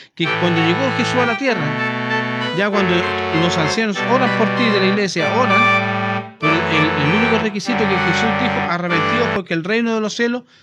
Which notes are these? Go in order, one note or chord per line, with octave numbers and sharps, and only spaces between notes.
A2 E3 A3 G4 G5
F#4 F#5
G4 G5
B2 A3
A4 A5
A4 A5
B4 B5
F#2 F#3 A3
C5 C6
C5 C6
C5 C6
B2 G3 A4 A5
B4 B5
C5 C6
A2 G3 D5 D6
D5 D6
F#2 E3 A3 D5 D6
D5 D6
G4 G5
F#2 D3 G3
F#4 F#5
G2 E3 A3 D4 D5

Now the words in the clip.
que cuando llegó Jesús a la tierra, ya cuando los ancianos oran por ti de la iglesia, oran, pero el, el único requisito que Jesús dijo, arrepentidos porque el reino de los cielos